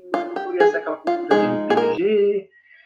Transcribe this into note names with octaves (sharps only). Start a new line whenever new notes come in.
F4
G4
G#4
F4
F3 G#3 D#4 G#4
G#4
A#4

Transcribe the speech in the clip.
no futuro ia ser aquela cultura de RPG.